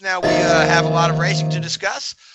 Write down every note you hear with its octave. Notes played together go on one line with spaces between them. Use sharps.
D#2 C3 D#3 F3 A5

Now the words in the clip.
Now we uh, have a lot of racing to discuss.